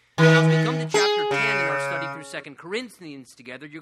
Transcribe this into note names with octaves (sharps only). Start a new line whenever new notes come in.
D#3
G#4
C#3